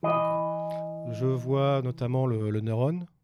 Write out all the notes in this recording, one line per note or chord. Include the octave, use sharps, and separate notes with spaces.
E3 D#5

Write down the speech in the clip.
D'accord. Je vois notamment le, le Neuron,